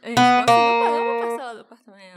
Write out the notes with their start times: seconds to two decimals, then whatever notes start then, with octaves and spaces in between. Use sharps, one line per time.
0.17 B3
0.48 A#3